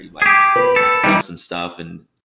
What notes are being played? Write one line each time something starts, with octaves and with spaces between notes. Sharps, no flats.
G4 G#4
B4
A4
E3 G3 D#4